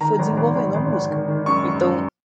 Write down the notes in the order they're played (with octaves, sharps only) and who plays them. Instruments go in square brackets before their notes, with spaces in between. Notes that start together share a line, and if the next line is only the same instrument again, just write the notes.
[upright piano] D#3 A#5
G#1
G#1
G#1
G#1
G#1
D#3
D#3
F#2 C#6
F#2
F#2